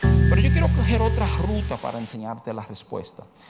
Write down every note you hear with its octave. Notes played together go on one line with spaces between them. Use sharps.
D2 A#2 F3 G4 G#6 A6